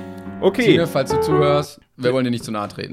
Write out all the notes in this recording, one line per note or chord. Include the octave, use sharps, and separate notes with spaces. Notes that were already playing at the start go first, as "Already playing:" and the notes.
Already playing: G2 F#3 C#4
G2
F#3 C#4
E2 A4
F#4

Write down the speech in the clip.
Okay. Tine, falls du zuhörst, wir wollen dir nicht zu nahe treten.